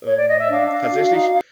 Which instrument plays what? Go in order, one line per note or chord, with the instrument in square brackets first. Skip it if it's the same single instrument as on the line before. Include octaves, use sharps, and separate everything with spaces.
[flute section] C#5
D5
D#5
E5
D4 F5
D4
F#4
D#4